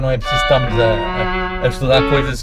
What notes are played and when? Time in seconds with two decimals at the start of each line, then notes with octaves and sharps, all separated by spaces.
0.23 D5 F#5
0.66 F3 A#5
1.04 F#3
1.91 C#4 A4